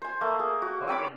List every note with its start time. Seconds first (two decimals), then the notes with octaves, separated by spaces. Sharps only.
0.02 C5 G#5
0.21 A3 A#3
0.39 G#4
0.62 F#4
0.87 C4 C#5 B5 D6